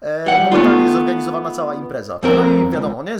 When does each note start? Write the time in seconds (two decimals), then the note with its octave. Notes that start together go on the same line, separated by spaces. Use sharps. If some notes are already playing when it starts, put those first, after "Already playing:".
0.26 G3 F#5
0.52 A3 B3 D#4 F4
2.23 F2 C4 A#4
2.73 C#2